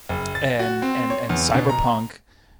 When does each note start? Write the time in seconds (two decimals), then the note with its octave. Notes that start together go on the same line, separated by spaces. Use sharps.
0.09 F#1
0.35 A6
0.59 F#4
0.82 C4
1.10 C#5
1.29 E2
1.55 B2
1.69 A#5